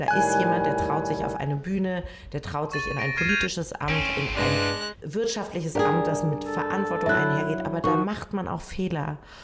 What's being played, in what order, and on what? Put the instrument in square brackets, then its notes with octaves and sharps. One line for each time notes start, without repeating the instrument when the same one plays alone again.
[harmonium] A2 D#3 G3 [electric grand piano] G#5 F#6
[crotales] C#6 A6 D#7
A#6 D7
F6 G#6 C7 D#7 E7
F6 G6 G#6 D#7 F7
[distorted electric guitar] A2 C4 [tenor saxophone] C#4
[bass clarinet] G2 [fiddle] G#3 F#6 [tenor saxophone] D4
[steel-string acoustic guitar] G2 D4 A#4 [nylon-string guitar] G4 G#4
[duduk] A4
[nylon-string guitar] F#3 E4 [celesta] E5 F#6
[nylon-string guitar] D#3 [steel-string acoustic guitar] E3 [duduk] F#4 [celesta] C#6